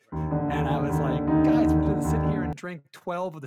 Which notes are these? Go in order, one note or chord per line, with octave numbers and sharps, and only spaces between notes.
D#2
D3
D#2
D3
D#2
D3
D#2 D#4
D3
D#2
D3
D#2
D3